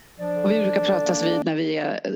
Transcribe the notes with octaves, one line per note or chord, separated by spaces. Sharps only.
F3 D4 D5
D3
F3
D3
D3
A#3
D3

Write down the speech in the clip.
Och vi brukar pratas vid när vi är